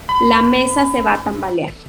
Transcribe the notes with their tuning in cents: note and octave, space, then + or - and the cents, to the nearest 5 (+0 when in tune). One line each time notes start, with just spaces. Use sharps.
B5 +30